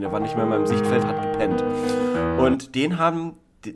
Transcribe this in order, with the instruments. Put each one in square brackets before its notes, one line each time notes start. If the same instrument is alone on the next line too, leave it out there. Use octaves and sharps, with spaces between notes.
[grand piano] D#3
D#3
G#3
D#3
G#2
D#3
D#3
D#3
D#3
B3
B3
B3
B3
E2